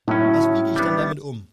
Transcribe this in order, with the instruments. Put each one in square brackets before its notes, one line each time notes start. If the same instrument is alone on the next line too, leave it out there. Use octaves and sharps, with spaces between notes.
[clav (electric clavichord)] A2 F#3 C#4 [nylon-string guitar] E4
[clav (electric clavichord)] G3 B3 D4